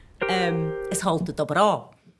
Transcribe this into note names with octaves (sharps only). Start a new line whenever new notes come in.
G4 A#4 C5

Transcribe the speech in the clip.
Ähm, es haltet aber an.